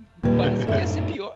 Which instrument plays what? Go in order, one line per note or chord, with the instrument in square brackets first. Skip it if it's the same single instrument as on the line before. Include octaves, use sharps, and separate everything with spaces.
[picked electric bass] D#2 A#2 G3 [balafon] A#3 B4
[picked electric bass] F#2 A2 [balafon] A4 E5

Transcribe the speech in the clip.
Quase que ia ser pior.